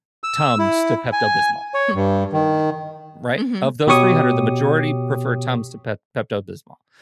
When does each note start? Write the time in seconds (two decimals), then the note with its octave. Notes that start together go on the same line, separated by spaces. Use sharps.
0.24 E6
0.59 E4
1.13 G#5
1.74 C#5
1.95 G2
2.33 D#3
3.87 B2 G4 C#5 C#6 D#6